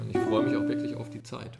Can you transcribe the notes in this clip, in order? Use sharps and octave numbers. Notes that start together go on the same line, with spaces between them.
F#4
E4
D4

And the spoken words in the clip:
Und ich freue mich auch wirklich auf die Zeit.